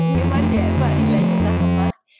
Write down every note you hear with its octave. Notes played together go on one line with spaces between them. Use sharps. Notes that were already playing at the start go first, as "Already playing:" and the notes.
Already playing: E3
F2
A3
F2
D3
A3
F3
F2
F3